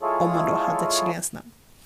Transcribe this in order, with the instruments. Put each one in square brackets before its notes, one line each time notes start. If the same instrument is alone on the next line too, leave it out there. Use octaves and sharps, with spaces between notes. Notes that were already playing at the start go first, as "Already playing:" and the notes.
[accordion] G#3 E4 F4 G#4 A4 C#5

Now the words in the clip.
om man då hade ett chilenskt namn.